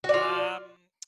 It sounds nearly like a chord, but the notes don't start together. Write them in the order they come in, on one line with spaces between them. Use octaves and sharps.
F#4 D5 F4